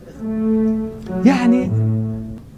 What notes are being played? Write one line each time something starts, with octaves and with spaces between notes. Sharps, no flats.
A3
F#3
F#3
A2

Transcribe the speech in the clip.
يعني